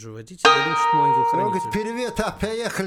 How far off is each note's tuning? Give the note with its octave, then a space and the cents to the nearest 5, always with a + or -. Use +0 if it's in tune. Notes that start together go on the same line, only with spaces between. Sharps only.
A#4 +0 G5 +25 D#6 +0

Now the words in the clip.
же водитель. Я думаю, что это мой Он ангел-хранитель. говорит, привет, а, поехали,